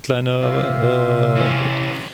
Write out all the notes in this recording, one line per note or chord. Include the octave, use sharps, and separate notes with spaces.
C3 F4 E5 C6
E3 C#4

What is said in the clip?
kleine äh,